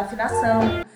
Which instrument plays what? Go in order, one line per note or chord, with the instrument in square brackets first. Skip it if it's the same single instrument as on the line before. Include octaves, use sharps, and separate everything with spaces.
[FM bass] F#2 [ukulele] F#4 F5 A5 [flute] A#4
[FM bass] A2 [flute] E5
[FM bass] F2 [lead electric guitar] F4 [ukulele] D#5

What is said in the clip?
a afinação,